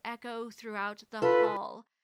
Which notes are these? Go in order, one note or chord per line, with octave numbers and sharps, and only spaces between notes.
F4 A4 B4